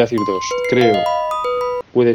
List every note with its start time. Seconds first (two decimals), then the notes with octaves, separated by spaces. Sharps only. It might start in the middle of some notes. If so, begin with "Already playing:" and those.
0.18 C6
0.51 B4
0.65 C7
0.81 F5
0.94 D#5
1.06 B5
1.31 D#6
1.44 B4
1.61 B5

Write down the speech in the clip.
a decir dos. Creo, puede